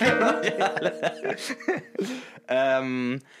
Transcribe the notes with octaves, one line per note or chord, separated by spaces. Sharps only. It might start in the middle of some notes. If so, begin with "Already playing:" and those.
A#3 D#4 B4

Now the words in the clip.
liebe euch alle. ähm,